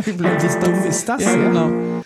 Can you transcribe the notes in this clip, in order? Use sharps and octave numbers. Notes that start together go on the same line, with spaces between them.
E3 F3 G3 A3
A#2 F3 A#3